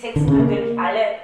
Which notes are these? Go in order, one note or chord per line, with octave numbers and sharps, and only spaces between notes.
D3
C#3
A#3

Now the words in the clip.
setzen natürlich alle